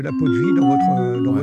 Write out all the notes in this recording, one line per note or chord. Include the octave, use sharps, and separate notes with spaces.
C4
F4
C#4
F#5
F#3
F#4
C#4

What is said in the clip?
l'apogee dans votre, dans Ouais.